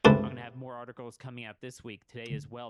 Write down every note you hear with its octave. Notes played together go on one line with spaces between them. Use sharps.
C#2 G2 C4 E4 A4 B4